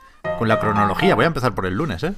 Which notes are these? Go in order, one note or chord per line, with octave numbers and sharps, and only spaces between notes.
F2 D#5
D#5
F2
G#5
D#3 F5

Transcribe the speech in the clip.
con la cronología. Voy a empezar por el lunes, ¿eh?